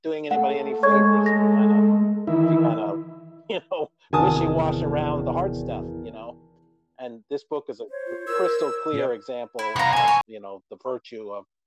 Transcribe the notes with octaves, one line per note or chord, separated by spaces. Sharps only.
A3 F#5
G#3 C#5 C#6 G#6
A#6
D#3 E3 E4
G1 E2 C3 D#3 F#4 G#5 A5 D#6
C5 C#5
F4
A#4 E6
E4
C3 F5 F#5 A#5
C2 C4 A4 G#5
C#5